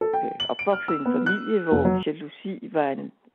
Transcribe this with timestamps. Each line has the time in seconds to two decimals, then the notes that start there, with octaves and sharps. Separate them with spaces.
0.01 A4
0.14 G5
0.40 F#7
0.59 D7
0.73 F6
0.88 E6
1.06 B3
1.26 F#6
1.72 F1
1.85 F#3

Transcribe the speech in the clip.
øh, opvokset i en familie, hvor jalousi var en